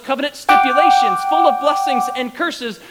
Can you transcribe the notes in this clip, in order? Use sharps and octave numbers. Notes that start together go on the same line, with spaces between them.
F#5 G5 D6